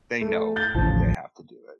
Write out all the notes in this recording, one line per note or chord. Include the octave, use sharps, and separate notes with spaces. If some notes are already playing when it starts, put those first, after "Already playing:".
A3
G6 A6 G7
A1 D#2 A2 C#3 F3 A5